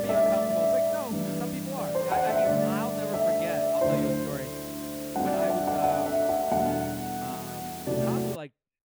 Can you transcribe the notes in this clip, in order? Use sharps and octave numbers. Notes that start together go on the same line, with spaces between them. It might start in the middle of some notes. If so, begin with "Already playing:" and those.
Already playing: A2 G3 C4 D5
E5
D5
G2 E3 B3
D5
C5
F#5
E5
G2 D3 A3 D4 D5
E5
D5
D2 D3 F#3 A3 E4 C5
G2 F#3 C4 F#5
D5
E5
F#5
F#5
F#5
E5
F#5
E2 B2 G3 D4 F#5
C3 F#3 A3 C4 E4 D5